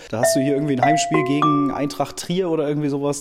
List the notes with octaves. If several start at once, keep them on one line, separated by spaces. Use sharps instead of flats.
E5
F5
F#4
D6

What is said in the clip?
Da hast du hier irgendwie ein Heimspiel gegen Eintracht Trier oder irgendwie sowas.